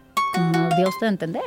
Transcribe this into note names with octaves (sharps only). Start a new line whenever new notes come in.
C#6
F#4
F#4
F5
C6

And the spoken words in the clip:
como Dios te entender.